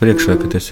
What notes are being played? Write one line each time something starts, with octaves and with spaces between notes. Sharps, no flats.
E3
F3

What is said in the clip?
priekšā, ka tas